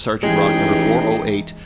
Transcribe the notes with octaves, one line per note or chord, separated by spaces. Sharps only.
A1 E3 G#3 D#4 G#4 G5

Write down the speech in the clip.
Sergeant Rock number 408,